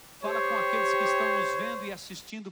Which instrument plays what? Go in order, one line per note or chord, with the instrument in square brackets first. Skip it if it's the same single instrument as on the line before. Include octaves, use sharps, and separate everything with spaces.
[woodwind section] G4 [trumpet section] C5 C#5